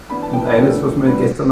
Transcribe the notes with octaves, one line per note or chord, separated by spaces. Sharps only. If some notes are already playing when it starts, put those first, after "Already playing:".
E3 B3 D4 B5
A5
G5
B4
D3 F3 A3 D4 A4
A2 G3 B3 D4 B4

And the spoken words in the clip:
Und eines, was mir gestern